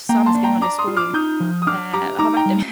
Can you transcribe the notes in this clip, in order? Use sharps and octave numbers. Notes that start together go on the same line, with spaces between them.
A#3 G5 A#5
A5 C6
D4
G5 A#5
D4 A#5 D6
C6 D#6
F4
D6 F6
D#4 D#6 G6
F3
D#6
D4 D6 F6
G4 A#5 D6
D#4 A#5 D6
G5 A#5
G3